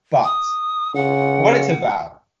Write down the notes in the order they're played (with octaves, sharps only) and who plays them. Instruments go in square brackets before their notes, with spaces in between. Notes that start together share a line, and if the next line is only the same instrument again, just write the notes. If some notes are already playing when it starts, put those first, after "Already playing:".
[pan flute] D#6
[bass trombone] C#3 [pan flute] F#5